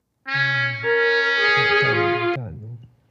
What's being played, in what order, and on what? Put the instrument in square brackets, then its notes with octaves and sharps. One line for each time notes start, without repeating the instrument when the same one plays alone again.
[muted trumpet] C#4
[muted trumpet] C#4 [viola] A#4
[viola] G#4
F4